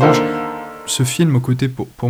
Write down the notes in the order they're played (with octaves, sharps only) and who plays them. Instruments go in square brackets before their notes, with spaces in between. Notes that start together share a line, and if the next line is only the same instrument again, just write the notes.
[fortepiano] D#2 D3 A#3 C5